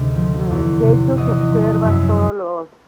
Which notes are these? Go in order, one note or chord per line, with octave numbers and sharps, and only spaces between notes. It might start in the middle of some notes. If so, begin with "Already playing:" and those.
Already playing: D2 C3 G#4 D#5
F3
E2
C3
E2 D#5
D#5
F3
D#5
F#2 E5